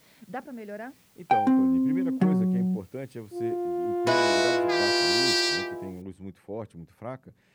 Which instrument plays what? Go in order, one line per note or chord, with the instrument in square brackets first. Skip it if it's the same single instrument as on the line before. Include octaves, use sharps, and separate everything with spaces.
[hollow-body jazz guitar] G5
C4
F#3
[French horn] F4
[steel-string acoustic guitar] G#3 E4 B4 [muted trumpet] F#4
[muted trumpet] G4